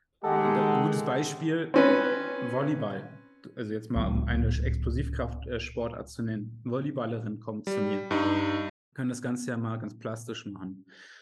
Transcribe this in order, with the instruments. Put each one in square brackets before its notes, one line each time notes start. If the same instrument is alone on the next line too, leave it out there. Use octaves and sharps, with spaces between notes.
[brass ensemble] D#3 G#3 [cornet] G4 [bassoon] A4 [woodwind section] D#5 F#5
[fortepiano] C4 C#4 B4
[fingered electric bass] D1 C#2 F#3 B3
[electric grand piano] G3
G2 D#4